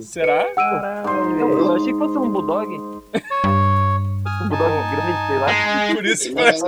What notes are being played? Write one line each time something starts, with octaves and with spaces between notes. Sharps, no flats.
B4 C#7
F#5 E6 D7 D#7
G#2 C5
C#5
G2
G#5 D#6 F6
D#4 G#5 A5
G#3